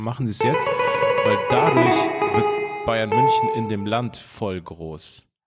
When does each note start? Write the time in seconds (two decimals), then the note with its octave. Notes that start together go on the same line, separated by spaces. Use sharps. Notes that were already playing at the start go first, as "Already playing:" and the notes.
0.41 A4
0.54 B4
0.67 C#5
0.79 B4
0.87 C#5
0.95 B4
1.02 C#5
1.10 B4
1.18 C#5
1.25 B4
1.50 G#4
1.57 A4
1.67 G#4
1.77 E4
1.86 F#4
1.96 G#4
2.22 G#4
2.34 G#4
3.12 A4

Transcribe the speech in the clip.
machen sie es jetzt, weil dadurch wird Bayern München in dem Land voll groß.